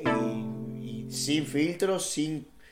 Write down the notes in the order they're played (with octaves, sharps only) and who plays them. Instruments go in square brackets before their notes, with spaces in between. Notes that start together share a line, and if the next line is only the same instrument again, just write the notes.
[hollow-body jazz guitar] C3 A3 [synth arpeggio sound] E4 A4 D5